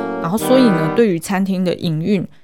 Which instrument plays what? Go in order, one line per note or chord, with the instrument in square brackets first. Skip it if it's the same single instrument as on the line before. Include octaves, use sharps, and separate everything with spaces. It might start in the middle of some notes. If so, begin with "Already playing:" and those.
Already playing: [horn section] A2 F#3 A#3 C#4
D#3 G3 B3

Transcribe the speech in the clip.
然后所以呢，对于餐厅的营运